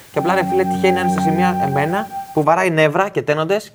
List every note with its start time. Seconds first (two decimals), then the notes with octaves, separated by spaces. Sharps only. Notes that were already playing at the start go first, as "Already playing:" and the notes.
0.15 F#2 G5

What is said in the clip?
Και απλά ρε φίλε τυχαίνει να είναι σε σημεία εμένα που βαράει νεύρα και τένοντες